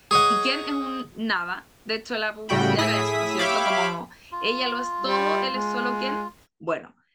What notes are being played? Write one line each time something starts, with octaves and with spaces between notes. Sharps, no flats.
G#4 C#5 D#5 F#5
A2 C#3 G3 F#4 G5 B5
A2 E4 G#4 E5 D#6 B6
G4 C#5 E5 F5 B5 D6
F4
G3
G#3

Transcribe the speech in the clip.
Y Ken es un nada. De hecho, la publicidad era eso, ¿no es cierto? Como ella lo es todo, él es solo Ken. Bueno,